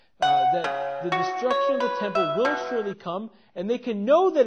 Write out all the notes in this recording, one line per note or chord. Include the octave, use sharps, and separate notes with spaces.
F#5
C#3
F#4
C#5
B4
E5
B2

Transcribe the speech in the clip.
uh, that the destruction of the temple will surely come, and they can know that